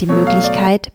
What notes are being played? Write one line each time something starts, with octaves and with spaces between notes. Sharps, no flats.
B2 F#3 A3 C#5
F5
D5